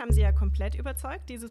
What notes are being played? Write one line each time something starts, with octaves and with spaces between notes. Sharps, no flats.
C#2